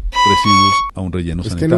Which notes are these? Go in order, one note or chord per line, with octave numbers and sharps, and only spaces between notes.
B5
C#6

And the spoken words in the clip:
residuos a un relleno Es que sanitario.